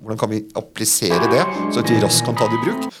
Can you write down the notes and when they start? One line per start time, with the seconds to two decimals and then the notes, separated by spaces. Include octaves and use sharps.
1.10 E4 F#4 G4 C5 G#5 C#6
1.34 F#3 C6 C#7
1.55 G#3 D4
1.82 A#2 D#3 E3 G#5 A#6
2.37 A#5 B5 D#6 B6
2.68 A3 C4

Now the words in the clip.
Hvordan kan vi applisere det, så at vi raskt kan ta det i bruk?